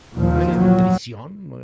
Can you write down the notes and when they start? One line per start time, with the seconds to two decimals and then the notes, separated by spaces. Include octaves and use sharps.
0.17 D#2 A#2 F3
0.58 F#3